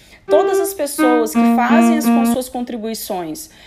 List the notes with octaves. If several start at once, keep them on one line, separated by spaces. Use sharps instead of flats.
G4
D#4
A#3
A#3
A#3